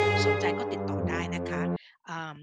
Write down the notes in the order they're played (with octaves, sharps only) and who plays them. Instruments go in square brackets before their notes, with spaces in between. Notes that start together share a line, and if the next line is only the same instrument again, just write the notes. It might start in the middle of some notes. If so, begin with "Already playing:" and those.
Already playing: [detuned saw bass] G2 [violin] G#4
[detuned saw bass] F2